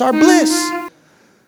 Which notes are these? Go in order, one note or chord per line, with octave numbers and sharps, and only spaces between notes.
D#4
F4